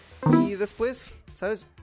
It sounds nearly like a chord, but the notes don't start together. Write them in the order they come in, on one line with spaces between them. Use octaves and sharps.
C4 D#3 B3 E4